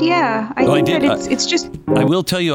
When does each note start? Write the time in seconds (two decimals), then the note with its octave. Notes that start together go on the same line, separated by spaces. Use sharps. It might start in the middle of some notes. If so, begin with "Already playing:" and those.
Already playing: C#3 C4
0.59 G3 C#4 F4
1.88 D#3 G#3 C4